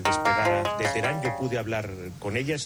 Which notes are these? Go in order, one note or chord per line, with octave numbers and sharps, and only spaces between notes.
D#3
A#3
F3
G#3
C#3
G3
C#3